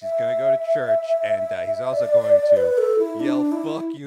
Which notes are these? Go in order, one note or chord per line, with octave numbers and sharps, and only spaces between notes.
E5
D5
B4
A4
E4
D4
E4